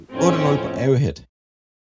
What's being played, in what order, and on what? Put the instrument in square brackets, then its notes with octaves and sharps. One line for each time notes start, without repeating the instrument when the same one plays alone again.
[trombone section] A#1 F2 A2 [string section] C4 C#4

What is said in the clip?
8-0 på Arrowhead.